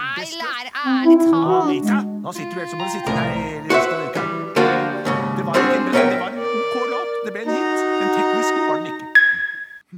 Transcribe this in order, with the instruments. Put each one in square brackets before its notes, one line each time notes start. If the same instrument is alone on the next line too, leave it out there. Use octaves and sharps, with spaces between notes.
[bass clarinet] C4
E4
E4
E3
F#4
D4
G#3
[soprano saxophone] F4
[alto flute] G5 [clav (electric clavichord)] A#5
[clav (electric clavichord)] C2 A2 F3 [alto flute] A3 [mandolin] A#4
[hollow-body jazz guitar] F#4 B4 C5 E5
E3 G3
D3 F3 G3 A#3 F4 F#4
D#2 G#2 C#3
G3 C4 D4 F#4 G#4
B3 C#4 A#4 D5 E5 G5
[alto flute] A#4 [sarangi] D5
[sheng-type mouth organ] D#4 [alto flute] F#4 [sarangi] A#5
[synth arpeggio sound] G#6